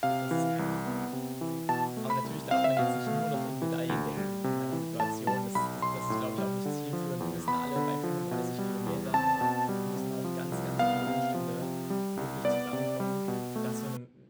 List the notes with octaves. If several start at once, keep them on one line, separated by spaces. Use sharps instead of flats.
C3 F5
E3
C2
B3
C3
E3
B2 A5
A3
B5
C2
C4 F5
E5
B2 F5
A3
C3
E3
D2
G3
C3
E3
A2 A5
G3 A5
B1 B5
B1 C6
A2
G3
D3
F3
E2
B3 B5
D3
F3
B2
G3
E2
C4 A5
B2
G3
C3
F3
C2
B3 F5
C3
F3
C3
G3
C2
B3 D5
C3
G3
B2
A3